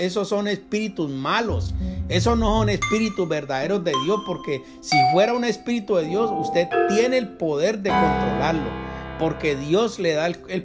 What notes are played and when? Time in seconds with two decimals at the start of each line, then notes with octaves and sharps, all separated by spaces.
1.49 F2
1.61 C2
1.80 F#3
1.96 E2
2.10 A2
2.25 D2
2.40 E1
2.55 A2
2.82 D6 C7
3.94 C6
4.92 F#5
6.02 G1 D#3 A3 B3 G5
6.71 F4 G4 A4 A#4 F5
7.88 C2 E3 G#4 F#5 B5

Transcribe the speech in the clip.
esos son espíritus malos. Esos no son espíritus verdaderos de Dios, porque si fuera un espíritu de Dios, usted tiene el poder de controlarlo, porque Dios le da el,